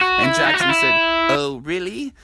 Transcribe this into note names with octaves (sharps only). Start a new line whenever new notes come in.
F#4
E4
D#4
F#4
F4
E4